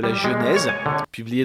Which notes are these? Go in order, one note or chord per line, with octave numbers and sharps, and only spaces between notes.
G3
G#3
A#3
C#5
G#5
D3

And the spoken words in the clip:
la Genèse, publié